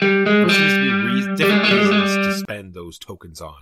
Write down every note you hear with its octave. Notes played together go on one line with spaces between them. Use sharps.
G3
G#3
F3
G3
G3
G#3
G3
G#3
G3
G#3
G3
G#3
G3